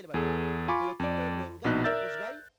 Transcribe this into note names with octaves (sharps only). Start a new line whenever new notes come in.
E2 G#4 A4
F4 G#5 B5 C#6 D6
F2 D5
A#1 B2 D#4 F#6
A#4 D5 E5 E6 G6 A6